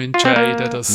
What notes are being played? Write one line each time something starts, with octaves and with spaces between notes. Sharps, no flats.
F4
C4
A#3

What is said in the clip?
entscheiden, dass...